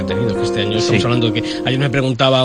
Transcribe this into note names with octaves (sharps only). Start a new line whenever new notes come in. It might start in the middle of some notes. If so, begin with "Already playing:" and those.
Already playing: G2 G3 C4 C5 C#5
A#4
F4
F4
D#4
F4